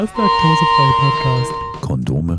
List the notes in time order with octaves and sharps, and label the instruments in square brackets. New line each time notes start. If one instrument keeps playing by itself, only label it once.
[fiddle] A#4 C6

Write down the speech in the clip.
erste laktosefreie Podcast. Kondome